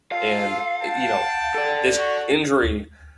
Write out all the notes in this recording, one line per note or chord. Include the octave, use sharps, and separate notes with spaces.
F4 A4 F5
F#5 G5 A5
A4 D5
F#4